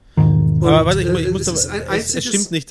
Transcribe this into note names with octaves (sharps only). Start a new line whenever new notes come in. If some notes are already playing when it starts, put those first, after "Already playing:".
E1 C2 G#2 D#3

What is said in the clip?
Aber Und, warte, ich, ich äh, muss es aber, ist ein es, einziges- stimmt nicht,